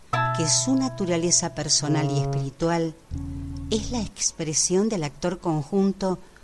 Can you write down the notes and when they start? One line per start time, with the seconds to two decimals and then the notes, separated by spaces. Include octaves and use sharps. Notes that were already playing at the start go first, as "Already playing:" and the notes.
0.13 B2 E4 A5 E6
1.76 C#3
3.11 E1 E2 C#3 C#4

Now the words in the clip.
que su naturaleza personal y espiritual es la expresión del actor conjunto